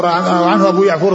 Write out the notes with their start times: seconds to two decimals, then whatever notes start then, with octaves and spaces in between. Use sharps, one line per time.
0.17 D6
0.31 E4
0.53 D6